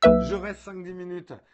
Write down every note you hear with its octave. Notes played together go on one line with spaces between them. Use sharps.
B1 A#3 B4 E5 E6